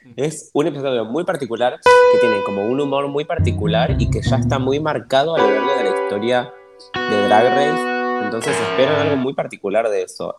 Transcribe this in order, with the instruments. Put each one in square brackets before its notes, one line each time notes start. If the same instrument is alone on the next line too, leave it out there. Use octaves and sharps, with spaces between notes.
[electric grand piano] B4
[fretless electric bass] F#2 D#3
E3
G1 C#2 C3
D2 A#2 A#3 B3
[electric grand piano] C#4 G4 B4 C#5 F#5 B5
[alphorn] B3 [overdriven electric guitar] F#4
[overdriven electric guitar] C#4 E5 [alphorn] A#4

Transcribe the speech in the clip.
Es un episodio muy particular que tiene como un humor muy particular y que ya está muy marcado a lo largo de la historia de Drag Race. Entonces esperan algo muy particular de eso.